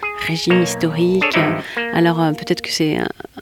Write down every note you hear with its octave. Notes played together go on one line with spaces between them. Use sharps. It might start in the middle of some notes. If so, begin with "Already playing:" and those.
G#4
B1 A#3 C#5
D4 G#4 A4 C#5
G#1 G2 E3 F3 D#4 E4
A#3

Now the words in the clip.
régime historique Alors peut-être que c'est